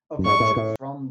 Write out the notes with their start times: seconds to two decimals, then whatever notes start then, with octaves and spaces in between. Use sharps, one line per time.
0.19 F#2
0.25 G#2 C#6
0.40 A2
0.56 A2